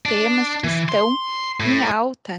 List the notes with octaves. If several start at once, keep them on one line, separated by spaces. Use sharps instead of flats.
D4
E3
C6
A2